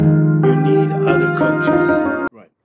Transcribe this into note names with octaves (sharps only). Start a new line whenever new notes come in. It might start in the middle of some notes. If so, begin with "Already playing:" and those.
Already playing: F2 D#3 G#3 F4
G4
F4
D#4
D#4
F4
D#4
C#4